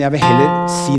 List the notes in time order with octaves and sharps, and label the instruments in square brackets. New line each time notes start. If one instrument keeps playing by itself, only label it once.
[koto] F3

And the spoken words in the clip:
jeg vil heller si